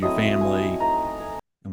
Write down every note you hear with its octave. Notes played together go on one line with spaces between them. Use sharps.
F#3 A3 C4 E4 D#5
G#5
A3 C4 D#4 A#5
G#5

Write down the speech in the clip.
your family and